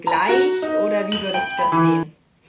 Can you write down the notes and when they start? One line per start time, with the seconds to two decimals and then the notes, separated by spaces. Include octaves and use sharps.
0.07 A#5
0.29 F#4
0.62 D#4
1.12 F#7
1.34 G5
1.59 B5
1.72 E3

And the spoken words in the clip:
gleich oder wie würdest du das sehen?